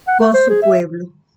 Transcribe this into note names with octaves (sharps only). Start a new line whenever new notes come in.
F#5
A3
C5
G#4
E5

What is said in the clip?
con su pueblo